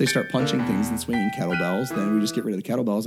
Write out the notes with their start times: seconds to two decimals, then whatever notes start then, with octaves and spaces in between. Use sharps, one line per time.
0.06 G6 A6 C#7 D7
0.39 D3 A#3
0.59 E2 B2
1.13 G5 B6
1.50 G5 F6 F#6 B6 D#7
1.90 E3 D#6